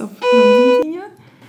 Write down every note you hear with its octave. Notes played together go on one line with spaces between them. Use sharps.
B4